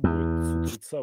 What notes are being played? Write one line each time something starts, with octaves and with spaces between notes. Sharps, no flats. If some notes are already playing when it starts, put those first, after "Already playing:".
E2